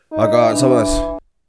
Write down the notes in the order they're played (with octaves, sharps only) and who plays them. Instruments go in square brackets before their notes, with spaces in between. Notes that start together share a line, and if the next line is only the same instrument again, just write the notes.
[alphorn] D#4
[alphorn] E3 [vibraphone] D4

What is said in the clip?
aga samas.